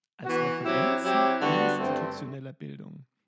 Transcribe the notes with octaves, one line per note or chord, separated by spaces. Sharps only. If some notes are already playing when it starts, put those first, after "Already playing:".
E3 B3 F#4
F#3 C4 E4 G4
F#3 C4 E4 G4
D3 G3 B3 F#4
G2 D3 A3 C4